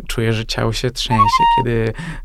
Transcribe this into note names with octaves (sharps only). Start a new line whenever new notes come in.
A5
C#6
A#5
C6
A#5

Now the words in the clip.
czuję, że ciało się trzęsie, kiedy